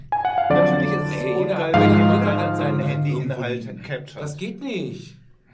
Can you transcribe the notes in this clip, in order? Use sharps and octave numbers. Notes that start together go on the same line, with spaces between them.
G#5
F#5
F5
F2 D3 F#3 D5
G#2 F3 G#3 F5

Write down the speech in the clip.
natürlich ist es Ey, jeder ungeil, hat- wenn jeder- jemand jeder seinen seinen Handyinhalt captured. das geht nicht.